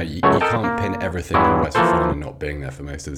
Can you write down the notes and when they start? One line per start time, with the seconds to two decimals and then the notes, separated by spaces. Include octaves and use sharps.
0.23 C#2 F#2 F#3 A3 C#5
0.41 A4 A#4 D#5 G5 A5
0.64 A#3
1.34 G2 E3 F#3 G#3 B3 E4
1.75 E3 F3 A#3 F4 A4 C5